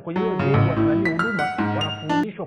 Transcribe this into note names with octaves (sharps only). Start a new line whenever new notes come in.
F#3
C#3
A1
A2
B6
F6
F#5
G#2
F7
D4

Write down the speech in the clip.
kwenye hilo dhehebu nani huduma wanafundishwa